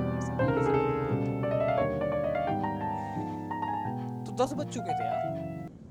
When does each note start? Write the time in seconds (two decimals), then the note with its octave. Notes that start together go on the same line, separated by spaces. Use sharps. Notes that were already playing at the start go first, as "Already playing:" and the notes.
Already playing: E2 B2 G3 C4 D5
0.39 C#2 C3 D#3 C5
0.48 A#4
0.57 A4
0.66 G#4
0.74 A4
1.08 C#2 B2 G3
1.43 D5
1.51 D#5
1.60 E5
1.68 F5
1.77 D#2 D3 G3 A#3 C#5
2.01 D5
2.12 D5
2.24 D#5
2.35 F5
2.47 G#2 D#3 G3 B3 G5
2.63 A#5
2.81 A5
3.16 G#2 F3 G#3 B3
3.51 A#5
3.62 A#5
3.68 G#5
3.73 A5
3.85 B2 G#3 B3 G5
4.55 A#2 F3 A#3
4.78 F5
4.89 F#5
5.00 F5
5.11 E5
5.23 F#2 C#3 E3